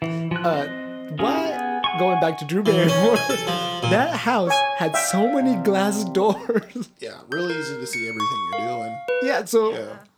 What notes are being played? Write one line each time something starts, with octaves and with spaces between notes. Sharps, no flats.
E3
F3 F#6
C4 D#5
C#4 F4 G4 G#4 A#4
B3 G#4
F#5 G#5 C#6
E3
C#4
G#5
A4
F3
A#2
C#5 G#5
D5 E5 F5 G5
C3
G6
A#4
C#7
C#6
F5
B4